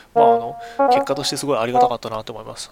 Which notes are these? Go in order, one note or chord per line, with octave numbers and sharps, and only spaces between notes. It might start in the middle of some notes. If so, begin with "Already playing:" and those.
A#3
C#4
B3
C#4
B3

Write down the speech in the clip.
まあ、あの結果としてすごいありがたかったなと思います。